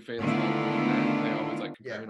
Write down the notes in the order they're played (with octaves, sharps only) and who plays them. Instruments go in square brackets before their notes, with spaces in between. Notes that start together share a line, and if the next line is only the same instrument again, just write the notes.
[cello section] D3 D#3 A3 B3 E4 F4